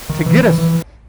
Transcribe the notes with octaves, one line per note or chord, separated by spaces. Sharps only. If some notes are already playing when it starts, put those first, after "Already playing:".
D#3
E3
E3
E3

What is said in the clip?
to get us